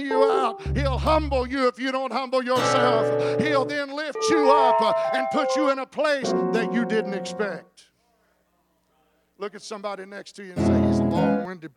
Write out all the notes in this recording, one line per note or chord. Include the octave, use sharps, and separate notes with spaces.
A4
G4
C#2
B2 D3 C4 C#4 G4 A4
A4
G#5
A#5
E5
C6
E5
G5
G5
C5
C6
F3 F#3 A#3 C4 F#4 C5
F2 B2 G#3 C#4 E4
G#3 B3 C#4 B4 E5 F5